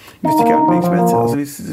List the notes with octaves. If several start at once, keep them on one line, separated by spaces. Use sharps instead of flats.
D#4
A#3
D#4
F3
F3
A#3
A#2